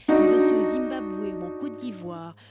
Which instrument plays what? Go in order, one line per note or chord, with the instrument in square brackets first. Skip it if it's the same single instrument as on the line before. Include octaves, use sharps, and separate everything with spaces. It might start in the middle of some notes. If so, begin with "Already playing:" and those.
[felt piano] D4 D#4 F#4